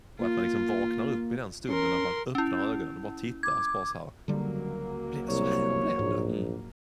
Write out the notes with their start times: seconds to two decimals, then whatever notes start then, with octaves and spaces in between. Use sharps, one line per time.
0.20 A#3 F4
1.69 C#4 A#4 C6
2.35 C#4 E4
3.43 D6 G#6
4.28 C#2 D3 F#3 G3 A#3
5.29 C2 C#5
5.99 A#1 G#2